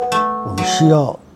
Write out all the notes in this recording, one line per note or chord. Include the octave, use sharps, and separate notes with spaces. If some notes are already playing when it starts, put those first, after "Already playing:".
Already playing: B3
A3
F#3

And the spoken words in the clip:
我们需要